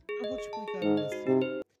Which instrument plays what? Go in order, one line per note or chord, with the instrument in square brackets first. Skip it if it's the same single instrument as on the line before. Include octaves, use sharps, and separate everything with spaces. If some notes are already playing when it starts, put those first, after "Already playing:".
[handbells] G#4
D#5
G#4
A5
G#4
[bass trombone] G#2 [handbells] C5
[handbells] D#5
F#4
[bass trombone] C3 [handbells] D#4
[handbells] C5